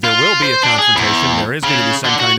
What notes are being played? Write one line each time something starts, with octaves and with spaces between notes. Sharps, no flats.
F4
C5
D4
G#4
E2
C#3
D3
F#4